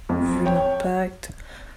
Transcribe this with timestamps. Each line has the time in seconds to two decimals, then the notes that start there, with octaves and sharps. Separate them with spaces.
0.09 F2
0.46 C#5 G5